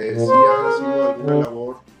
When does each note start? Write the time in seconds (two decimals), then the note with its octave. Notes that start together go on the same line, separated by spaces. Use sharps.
0.08 A#2
0.28 C5
0.46 G#4
0.61 A#4
0.78 C#4
1.21 D3